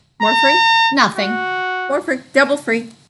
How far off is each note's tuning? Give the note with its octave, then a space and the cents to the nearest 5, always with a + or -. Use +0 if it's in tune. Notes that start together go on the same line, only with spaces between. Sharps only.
A#5 -40
F#4 -5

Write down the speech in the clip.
more free, Nothing. more free, double free.